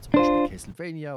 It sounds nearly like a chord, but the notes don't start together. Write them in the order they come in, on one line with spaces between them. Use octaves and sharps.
D4 C5 F4